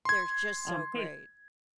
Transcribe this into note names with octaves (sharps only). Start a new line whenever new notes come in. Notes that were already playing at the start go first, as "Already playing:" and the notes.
C6 G#6